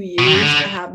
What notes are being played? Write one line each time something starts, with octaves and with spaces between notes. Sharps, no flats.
B2
D#3
F#2
D3